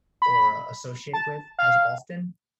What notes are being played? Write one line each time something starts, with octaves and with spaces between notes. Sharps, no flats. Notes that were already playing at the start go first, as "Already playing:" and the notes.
B5
A5
F5